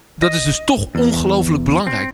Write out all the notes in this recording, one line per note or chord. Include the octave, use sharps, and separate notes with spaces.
D#5
E2
C4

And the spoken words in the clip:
dat is dus toch ongelooflijk belangrijk.